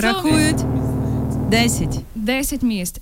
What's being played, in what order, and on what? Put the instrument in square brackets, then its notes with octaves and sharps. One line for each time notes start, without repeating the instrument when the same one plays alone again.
[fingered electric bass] D2 A2 C3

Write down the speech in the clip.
рахують? Десять. Десять міст.